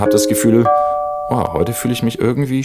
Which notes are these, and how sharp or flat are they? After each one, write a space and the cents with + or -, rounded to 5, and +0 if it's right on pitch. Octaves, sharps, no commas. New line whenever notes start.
D#4 -10 G#4 +0 C5 +25
D5 +0 F#5 +0 D6 -15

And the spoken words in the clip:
habe das Gefühl, oh, heute fühle ich mich irgendwie